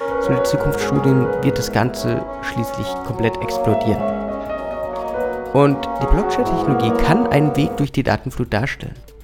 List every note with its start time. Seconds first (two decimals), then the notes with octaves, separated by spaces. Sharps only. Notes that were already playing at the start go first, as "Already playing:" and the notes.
Already playing: C#4 A#4
0.09 B4
0.15 A#4
0.23 F#3
0.32 C#5
0.38 B4
0.52 G#2
0.59 A#4
0.80 C#4 G#4
0.93 G#4
1.02 A#4
1.09 G#2
1.25 B4
1.38 G#2
1.46 B4
1.67 E4
1.96 C#4
2.26 C#4
2.54 C#4
2.83 F#3
3.12 F#3
3.41 A#3 C#5
3.70 G#2 E5
3.98 C#4 E5
4.28 C#4 D#5
4.49 D#5
4.56 F#3
4.71 D#5
4.86 A#3
4.93 C#5
5.14 F#3 B4
5.44 A#3
5.72 C#4
6.01 F#3 G#4
6.23 F#4
6.30 G#2
6.44 E4
6.58 B3
6.66 A#3
6.87 F#3 A#3
7.17 B3
7.45 G#2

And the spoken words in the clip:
so die Zukunftsstudien, wird das Ganze schließlich komplett explodieren. Und die Blockchain-Technologie kann einen Weg durch die Datenflut darstellen.